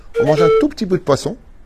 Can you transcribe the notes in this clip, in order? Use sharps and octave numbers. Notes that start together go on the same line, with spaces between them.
A#4
D#5
A4